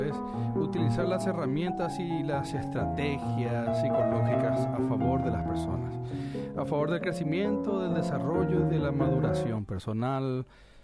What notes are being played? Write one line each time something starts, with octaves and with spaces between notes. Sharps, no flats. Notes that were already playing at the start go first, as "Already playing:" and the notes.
Already playing: G#3
B3
A#2
G3
A#2
G3 E5
G3
G3
E3 F#5
G#5
C#3 G5
E3 G#5
F#1 G#5
C#3 G5
E2 F5
B3
A#2
A#2
A#2 E5
A#2 E5
D#5
A#2
D#5
C3 E5
C3
C3
E2 F5
E2
E3
B2
B2
C#2
G#3 B4
C#2 C5
G#3 D5
F3 C#5
F#2
F#2 B4
A3
F3
F#2
D#2 A#4
D#2
D#2
D#2 C5
F#3